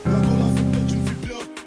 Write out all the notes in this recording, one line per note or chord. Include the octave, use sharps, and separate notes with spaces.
E2 C3 G3 C4